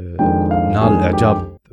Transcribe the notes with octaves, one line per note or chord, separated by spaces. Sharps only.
F2 D#3 G#3 D4 G5
F5
F2 D#3 G#3 D4 G#4
G4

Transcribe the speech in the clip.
نال إعجاب